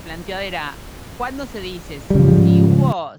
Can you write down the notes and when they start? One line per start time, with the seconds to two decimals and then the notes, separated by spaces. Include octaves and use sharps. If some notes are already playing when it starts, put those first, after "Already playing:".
2.10 G3
2.15 C#3
2.20 F3
2.24 G#2